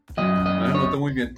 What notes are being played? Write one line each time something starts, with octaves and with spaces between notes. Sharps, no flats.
F#2 C#3 F#3 D#5
D#5
C#5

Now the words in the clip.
No se nota muy bien.